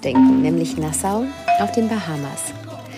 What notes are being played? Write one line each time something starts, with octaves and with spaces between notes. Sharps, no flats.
C4
F5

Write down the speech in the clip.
denken, nämlich Nassau auf den Bahamas.